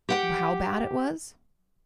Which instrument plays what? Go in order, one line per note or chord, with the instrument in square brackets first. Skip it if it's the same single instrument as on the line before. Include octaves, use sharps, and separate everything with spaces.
[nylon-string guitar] G4 F#5 G5